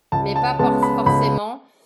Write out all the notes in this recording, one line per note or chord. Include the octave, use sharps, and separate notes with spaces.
C#2 A5
A5
C#3 G#3 B3 A5
B5
C#2 B5